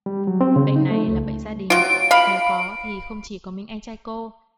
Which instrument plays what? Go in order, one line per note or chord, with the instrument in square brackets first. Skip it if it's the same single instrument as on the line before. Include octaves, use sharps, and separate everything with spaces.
[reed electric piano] G3
F#3
C4
C#3
D#4
A3
C#2
[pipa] F#3 F4 [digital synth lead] D7
[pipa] F5 B5